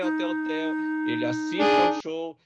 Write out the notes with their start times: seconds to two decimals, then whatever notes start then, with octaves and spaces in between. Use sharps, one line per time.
0.02 D#4
1.59 D4 G#4